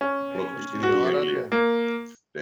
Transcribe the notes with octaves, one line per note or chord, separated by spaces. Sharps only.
C#4
F#4
A#3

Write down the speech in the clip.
Ναι, Πρώτο η Αγγλία. Ναι.